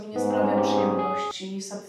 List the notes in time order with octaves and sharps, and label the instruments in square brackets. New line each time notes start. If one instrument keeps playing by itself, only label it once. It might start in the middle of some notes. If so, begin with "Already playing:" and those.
[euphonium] G#2 [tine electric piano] B3
[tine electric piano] C4
C#4
G4
G#4
G#4